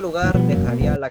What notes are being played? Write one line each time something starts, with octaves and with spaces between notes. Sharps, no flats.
D#2 A2 D#3 F3
B2 F3 G3 B3
E1 F#2 F#3 A#3
B2 A#3
D#1 C2 F3 B3